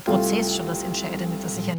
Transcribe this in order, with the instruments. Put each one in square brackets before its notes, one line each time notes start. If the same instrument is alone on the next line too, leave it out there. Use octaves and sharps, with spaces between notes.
[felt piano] C2 A3 F4 F5 G5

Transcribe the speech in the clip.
Prozess schon das Entscheidende, dass sich ein